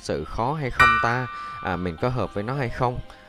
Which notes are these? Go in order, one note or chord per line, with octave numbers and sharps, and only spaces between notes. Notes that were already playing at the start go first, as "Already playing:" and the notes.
D6 E6 F#6 A#6 D7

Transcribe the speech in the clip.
sự khó hay không ta à, mình có hợp với nó hay không